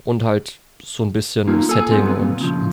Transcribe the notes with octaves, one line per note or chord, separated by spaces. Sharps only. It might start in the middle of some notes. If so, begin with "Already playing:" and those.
A#3 D#4 F4
A4 G#5
F#2 B3 C4
A#2
C#3 F3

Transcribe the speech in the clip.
und halt so ein bisschen Setting und um